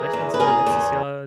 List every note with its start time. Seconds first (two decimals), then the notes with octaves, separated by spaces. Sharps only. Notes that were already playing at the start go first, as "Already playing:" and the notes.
Already playing: E3 G#4 A#4
0.13 E2
0.34 B4
0.40 E2 G#4 A#4
0.66 E2